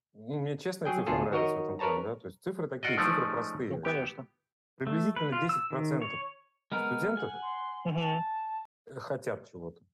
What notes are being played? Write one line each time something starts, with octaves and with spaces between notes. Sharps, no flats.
F#3 G#4 G5
D2 B2 F4 G#4 A4
D#3 F#4 A#4 C#5 D#5
A#4 B4 C#5 A5 A#5
F4 F#4 D5 D#5
F3 G#3 A3 C#4 D#4 D5
B3 G4
A3
B4
F4
E6
D#3
C#5
G#3 B3 A#4 F6
F#5 G#5
C6
A5